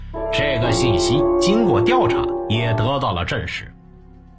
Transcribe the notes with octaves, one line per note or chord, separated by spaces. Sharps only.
E4 A4 D5
F3 C#4 E4 G4
D4 F4 C#5
F3 A#3 D4 G4
G3 C#4 G4
A3 D4 A4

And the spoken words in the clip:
这个信息经过调查也得到了证实。